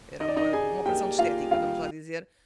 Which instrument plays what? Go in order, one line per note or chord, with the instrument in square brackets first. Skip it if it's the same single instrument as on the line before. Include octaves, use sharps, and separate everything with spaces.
[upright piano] D#4 D#5
D5
D#4 D#5
D#4 G#4 G#5
A#3 G4 G5
A#3 F4 F5
G3 F4 F5